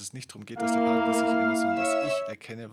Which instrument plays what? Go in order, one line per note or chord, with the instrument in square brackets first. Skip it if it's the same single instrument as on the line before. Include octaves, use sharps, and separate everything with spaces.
[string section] A#3 [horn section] E4 F5
[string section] C#5 E5 E6